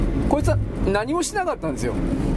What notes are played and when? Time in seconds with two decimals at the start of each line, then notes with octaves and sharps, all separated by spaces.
0.14 A#1 C#3
0.40 B1 G#2
0.54 A1
0.82 B2 D3